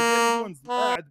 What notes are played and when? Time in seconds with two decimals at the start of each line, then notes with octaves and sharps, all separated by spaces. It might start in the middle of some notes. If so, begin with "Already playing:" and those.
Already playing: A#3
0.68 B3